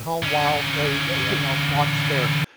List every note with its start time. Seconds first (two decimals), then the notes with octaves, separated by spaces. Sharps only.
0.23 D3 C#4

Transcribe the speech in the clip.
home while they, uh, yeah. you know, watched their